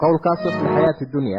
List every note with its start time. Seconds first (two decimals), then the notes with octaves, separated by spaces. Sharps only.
0.36 G#2 D#3 F#3 A3 D#5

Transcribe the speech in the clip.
Qowlkaasoo fi lxayaati dunya.